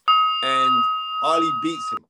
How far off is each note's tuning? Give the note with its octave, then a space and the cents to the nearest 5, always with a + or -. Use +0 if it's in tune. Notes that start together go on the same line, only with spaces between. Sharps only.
D#6 +30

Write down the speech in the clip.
And Ali beats him.